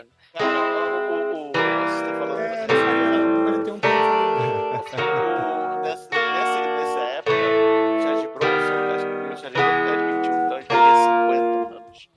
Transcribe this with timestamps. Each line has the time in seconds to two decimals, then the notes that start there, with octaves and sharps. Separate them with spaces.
0.40 G#3 C4 E4
1.54 E3 G3 A#3
2.69 A2 E3 G3 C4
3.83 A3 D4 G4 A#4
4.97 D#3 F#3 A#3
6.12 A#3 D4 F#4
7.26 A2 E3 A3
8.41 D#3 G3 B3
9.55 E3 G#3 B3
10.70 A#3 D4 F4 A#4